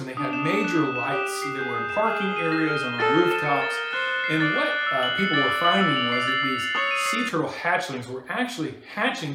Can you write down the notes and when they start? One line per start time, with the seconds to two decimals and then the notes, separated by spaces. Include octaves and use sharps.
0.17 D4 D#6
0.33 E7
0.48 B6
0.64 F#6
0.80 D#6
0.96 E7
1.11 G4 D#6
1.27 E7
1.42 C7
1.58 G#4 G6
1.74 D#6
1.90 E7
2.05 G#4 F6
2.21 G7
2.36 D#7
2.52 A#6
2.68 F6
2.83 G7
2.99 A4 A6
3.15 G7
3.31 E7
3.46 A#4 C#7
3.62 A6
3.77 G7
3.93 C5 F#6
4.09 F#6
4.24 C7
4.40 D5 A6
4.56 F#6
4.71 F#6
4.87 E6
5.03 F#7
5.18 C#7
5.34 D5 A6
5.50 E6
5.65 F#7
5.81 D5 E6
5.96 F7
6.12 C7
6.28 A6
6.43 E6
6.60 F7
6.75 C#5 D#6
6.91 D#7
7.06 C7